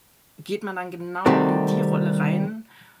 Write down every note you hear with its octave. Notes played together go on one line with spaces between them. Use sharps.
C3 D#3 G3 A3 C4 F#4